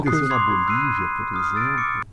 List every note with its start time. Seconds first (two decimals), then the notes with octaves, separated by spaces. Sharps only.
0.06 D#6 F#6 C7
0.30 B5 C6 D6 G#6 C7
0.66 B5 E6 F#6 G#6 C7 D#7
1.34 D#6 F6
1.55 E6 A6 D7
1.78 D6 C#7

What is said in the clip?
aconteceu coisa. na Bolívia, por exemplo,